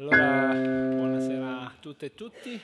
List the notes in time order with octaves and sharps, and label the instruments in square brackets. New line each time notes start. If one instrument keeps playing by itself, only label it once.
[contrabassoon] C3 [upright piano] F#6 G#6 C7